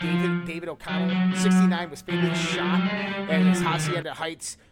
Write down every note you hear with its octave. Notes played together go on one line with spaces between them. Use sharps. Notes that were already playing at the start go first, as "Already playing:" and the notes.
F3
F#3
F#3
F#3
F3
E3
F3
E3
F#3
F3
F#3
G3
G#3
G3
G3
F#3
F#3
F3
D#3
D#3
D3